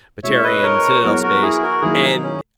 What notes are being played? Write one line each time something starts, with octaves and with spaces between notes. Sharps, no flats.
B2 G#3 C#4 E4 C#5 E5
B4 D#5
A#4 C#5
F#3 B3 E4 F#4 G#4 A#4
F#4 A#4
E4 G#4
F#4 A#4
D#3 F#3 A#3 E4 G#4
D#4
C#4